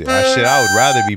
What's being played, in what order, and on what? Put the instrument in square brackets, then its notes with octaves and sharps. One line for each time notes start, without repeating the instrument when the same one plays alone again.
[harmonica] C4
G5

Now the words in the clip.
I shit, I would rather be